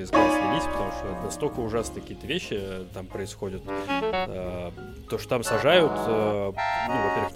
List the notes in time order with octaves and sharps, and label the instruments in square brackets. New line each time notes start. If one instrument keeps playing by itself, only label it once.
[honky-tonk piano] D#4 F4 C#5 D5 G#5 B5
[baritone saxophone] G2
C#4
A3
F#3
[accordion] D3 G#3 C#5 A5 E6 F#6
G#2 E3 F#3 G#3
E5 F5 G5 A5 A#5
C#4 F#4 D#5 A#5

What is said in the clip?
из глаз лились, потому что настолько ужасные какие-то вещи там происходят. То, что там сажают ну, во-первых,